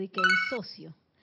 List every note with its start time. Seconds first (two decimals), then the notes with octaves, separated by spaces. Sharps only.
0.18 E6
0.24 F#6
0.30 C#7